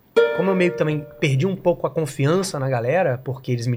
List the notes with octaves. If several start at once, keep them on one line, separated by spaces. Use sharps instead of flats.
A#4 D5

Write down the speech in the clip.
como eu meio que também perdi um pouco a confiança na galera, porque eles me